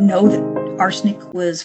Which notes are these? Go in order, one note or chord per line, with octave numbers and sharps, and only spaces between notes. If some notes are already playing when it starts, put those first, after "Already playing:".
Already playing: D#3 F#3 E5
D#5
C3 D#3 G#3 C4 D#4
C5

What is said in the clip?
know that arsenic was